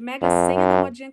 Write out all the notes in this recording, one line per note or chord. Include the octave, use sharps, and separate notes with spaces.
F2
F#2